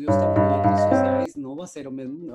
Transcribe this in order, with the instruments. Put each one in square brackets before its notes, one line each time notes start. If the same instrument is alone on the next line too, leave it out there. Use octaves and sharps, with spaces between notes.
[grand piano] G2 [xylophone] C#5
[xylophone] D#5
[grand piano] G2 [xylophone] D#5
[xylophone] F5
[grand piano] G2 [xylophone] F5
[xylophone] D#5
[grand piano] C4 [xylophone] C#5
[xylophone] C5